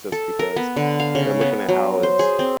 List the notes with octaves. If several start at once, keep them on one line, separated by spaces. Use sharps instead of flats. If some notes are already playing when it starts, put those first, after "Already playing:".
A4
A#4
B3
D3
F5
C#3
B3
F#3
C5
G#4
C4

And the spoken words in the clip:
just because they're looking at how it's